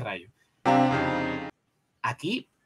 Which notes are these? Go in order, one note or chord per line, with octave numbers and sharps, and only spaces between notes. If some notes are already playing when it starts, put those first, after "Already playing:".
C3 C4 D4 G4 F5 A#5
F2 C#3 D#4